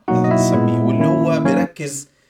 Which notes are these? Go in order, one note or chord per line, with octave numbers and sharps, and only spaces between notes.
B2 F#3 A#3 D#4 F#4 F#5
D#5
E4 E5
A#2 G#3 B3 E4
D#3 A#3 C#4 E4
F#3 A#3 C#4 D#4 C#5